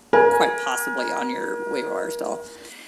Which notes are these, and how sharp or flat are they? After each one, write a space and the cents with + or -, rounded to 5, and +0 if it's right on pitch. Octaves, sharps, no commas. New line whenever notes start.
A#4 +35 G#5 -5